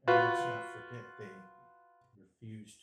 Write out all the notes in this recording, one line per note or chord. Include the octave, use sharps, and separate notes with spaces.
F4 F#4 B4